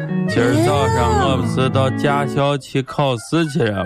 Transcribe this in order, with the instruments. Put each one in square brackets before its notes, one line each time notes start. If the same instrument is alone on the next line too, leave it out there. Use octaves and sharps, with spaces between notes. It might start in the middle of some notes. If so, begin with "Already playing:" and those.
Already playing: [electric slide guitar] D#3
[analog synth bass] F#3 [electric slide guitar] F#4
[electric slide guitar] A4
[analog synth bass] A2 [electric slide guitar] C#3
[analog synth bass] F#2 [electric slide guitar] A4
[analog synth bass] E2 [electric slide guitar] A3
[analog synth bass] F#2 [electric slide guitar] E3
[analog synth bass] A2 [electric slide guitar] E3
[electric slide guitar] G#2
C#4
F#4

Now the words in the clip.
今儿早上我不是到驾校去考试去了吗？